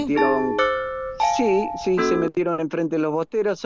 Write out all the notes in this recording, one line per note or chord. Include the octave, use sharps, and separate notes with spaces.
D#4 G#4 A5 A6
C5 D6 E6 F#6 A6 C#7
F5 G#5 A5
A#3 C#4 F#4 A4 E6 G#6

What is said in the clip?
metieron Sí, sí, se metieron enfrente de los bosteros.